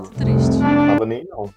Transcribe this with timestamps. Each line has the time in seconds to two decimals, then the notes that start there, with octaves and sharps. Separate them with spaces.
0.17 F1 C2
0.63 D4